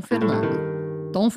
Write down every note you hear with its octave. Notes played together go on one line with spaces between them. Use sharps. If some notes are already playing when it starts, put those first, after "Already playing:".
A2
A2
G2
D#3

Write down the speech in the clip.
Fernando. Tom,